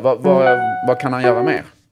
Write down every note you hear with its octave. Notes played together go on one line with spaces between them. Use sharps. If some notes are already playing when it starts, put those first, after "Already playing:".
F#3
F#5
F#4